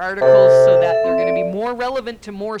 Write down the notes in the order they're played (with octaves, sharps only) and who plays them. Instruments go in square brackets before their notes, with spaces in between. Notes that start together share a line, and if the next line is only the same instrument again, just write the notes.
[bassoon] C3 [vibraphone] A4
[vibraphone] E5
A4
C4
D5